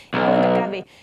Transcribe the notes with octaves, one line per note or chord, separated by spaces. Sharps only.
B1